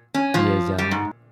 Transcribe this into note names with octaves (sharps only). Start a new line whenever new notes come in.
C#4
F3
G3
G#2